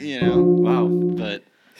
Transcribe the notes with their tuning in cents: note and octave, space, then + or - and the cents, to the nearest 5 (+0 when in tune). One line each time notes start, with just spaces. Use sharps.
F3 +0 D4 +10 F4 +45